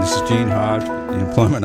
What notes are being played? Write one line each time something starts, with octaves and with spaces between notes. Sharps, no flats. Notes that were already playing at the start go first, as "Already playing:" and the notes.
Already playing: B3 E4
B4
B3
E5
E4
B4
B3
E5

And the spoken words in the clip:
this is Gene Hodge the Employment